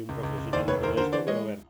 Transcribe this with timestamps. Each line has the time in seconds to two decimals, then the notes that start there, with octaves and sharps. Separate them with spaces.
0.09 C#2
0.23 C#2
0.38 C#2
0.53 D#2 C5 D5
0.68 F1 B4 C#5
0.83 D#2 A#4 C5
0.97 D3 A#4 C5
1.12 E3 C5 D5
1.27 G#3 C#5 D#5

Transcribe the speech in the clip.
un profesional en todo esto, pero a ver,